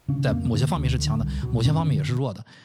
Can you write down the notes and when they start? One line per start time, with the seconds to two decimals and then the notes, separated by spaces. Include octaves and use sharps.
0.08 C#3 C#4
0.31 F2 A#3
0.53 D3
0.76 D2
0.98 D3
1.20 C2
1.43 B2
1.65 F#2 C#4
1.87 D3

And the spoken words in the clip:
在某些方面是强的，某些方面也是弱的，